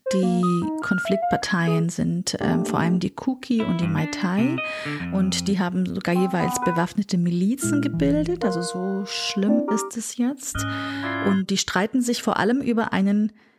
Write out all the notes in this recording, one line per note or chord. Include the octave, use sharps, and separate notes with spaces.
C5
A#3
D#6
D#4
F6
E5
F5
G#6
G#4
A3 A#3 D4 G4
E4
G2
D4
C3
D#5
D3
F2
C4
B3
B4
A#2 G#3 E4 F6
G1 E3
A#4 F5 C6 F#6
C4 D4 E4 D5
G4 A#5 D6 F6
G#2 C#4 D#5 F6 F#6 G7
E4 F4 D5 G#6 C7